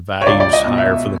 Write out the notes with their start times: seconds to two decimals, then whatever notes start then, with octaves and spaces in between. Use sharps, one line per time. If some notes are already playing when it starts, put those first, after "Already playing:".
0.21 C#5
0.27 C#2 D5
0.40 D5
0.53 D#5
0.65 B2
0.78 E5